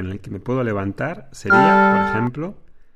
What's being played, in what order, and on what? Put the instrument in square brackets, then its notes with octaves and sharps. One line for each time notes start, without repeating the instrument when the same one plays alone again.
[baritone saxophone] G3 [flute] A4 [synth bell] F6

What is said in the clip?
en el que me puedo levantar sería, por ejemplo,